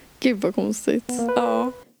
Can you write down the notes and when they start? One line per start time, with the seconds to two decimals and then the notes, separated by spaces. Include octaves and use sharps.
1.09 B3
1.19 A#3
1.29 B4